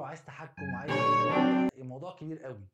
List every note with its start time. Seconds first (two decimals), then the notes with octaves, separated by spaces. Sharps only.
0.57 F#2 G#5
0.88 A#2 D3 G3 C#5
1.29 F#3 C4 D4